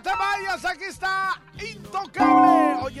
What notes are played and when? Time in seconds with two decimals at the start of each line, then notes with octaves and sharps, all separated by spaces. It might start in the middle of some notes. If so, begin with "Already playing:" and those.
0.10 A#5 E6
2.20 C#4 D#4 F#4 C5 C6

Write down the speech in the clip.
te vayas, aquí está Intocable. Hoy